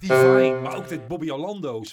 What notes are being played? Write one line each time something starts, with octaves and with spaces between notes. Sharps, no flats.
C3